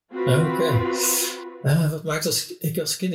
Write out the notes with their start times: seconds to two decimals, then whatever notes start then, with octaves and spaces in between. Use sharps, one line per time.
0.12 C4 F4 F#4 B4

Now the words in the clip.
Ah, oké. Okay. Uh, wat maakte als, ik als kind?